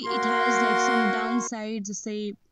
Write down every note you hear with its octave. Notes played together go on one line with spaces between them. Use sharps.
A#3 F#4 C6